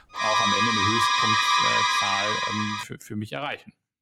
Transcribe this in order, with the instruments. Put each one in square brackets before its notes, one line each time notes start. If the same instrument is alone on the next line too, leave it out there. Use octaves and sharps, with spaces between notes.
[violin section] B5 C6 D6 D#6 G#6 A#6